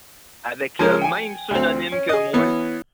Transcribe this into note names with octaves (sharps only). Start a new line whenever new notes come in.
F3 G#3 C#4 A#4
G5 G#5
D2 C4
C#4
G#4 D#5
E3 B3 C#4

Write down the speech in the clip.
avec le même synonyme que moi,